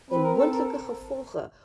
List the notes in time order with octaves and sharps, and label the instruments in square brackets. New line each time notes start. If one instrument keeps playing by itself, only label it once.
[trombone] C4 [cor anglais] B4
[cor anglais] A#4
A4
A#4